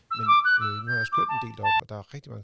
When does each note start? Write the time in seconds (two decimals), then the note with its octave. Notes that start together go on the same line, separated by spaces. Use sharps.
0.11 E6
0.22 E6
0.27 D6
0.45 F#6
0.61 E6
0.87 G6
1.12 D6
1.29 A5
1.63 A5